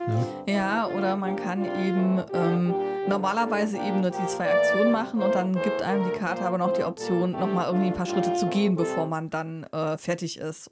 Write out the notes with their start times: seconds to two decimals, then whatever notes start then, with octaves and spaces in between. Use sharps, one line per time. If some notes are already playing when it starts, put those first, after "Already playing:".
Already playing: F4
0.13 G2 D3 G3 C4
0.49 D2 C3 E3 E4
0.85 G2 D3 A3 F4
1.22 A#2 F3 A#3 D4 G4
1.57 D2 C3 G3 D4 F4
1.93 A2 E3 A3 C4
2.29 F2 D3 F3 G4
2.65 A#2 G3 D4 G4
3.01 G2 D3 F3
3.37 A2 G3 D4 A4
3.72 A#2 F3 A#3 D4 G4
4.09 A#2 F3 A#3 G4
4.45 A2 E3 A#3 D5
4.81 D2 C3 G3 C4
5.16 A2 E3 A#3 C5
5.53 E2 E3 A3 C5
5.89 D2 D3 A3 D4 A#4
6.24 A#2 F3 A#3 C5
6.60 A2 F3 C4 C5
6.96 A#2 G3 A#3 A4
7.32 C3 E3 A3 D4 G4
7.68 G2 D3 A3 D4 F4
8.04 A2 G3 D4 F4
8.40 A#2 A3 C4
8.76 C3 G3 C4 A4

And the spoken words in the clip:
Ja, ja oder man kann eben ähm, normalerweise eben nur die zwei Aktionen machen und dann gibt einem die Karte aber noch die Option, nochmal irgendwie ein paar Schritte zu gehen, bevor man dann äh, fertig ist